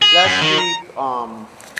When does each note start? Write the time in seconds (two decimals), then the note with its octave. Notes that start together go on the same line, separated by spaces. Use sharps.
0.02 G#4
0.25 F#2
0.41 D#3
0.58 A#5